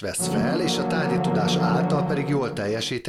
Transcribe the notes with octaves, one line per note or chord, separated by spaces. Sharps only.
D3 F3 F#3 A#3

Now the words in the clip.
vesz fel, uh-huh. és a tárgyi tudás által pedig jól teljesít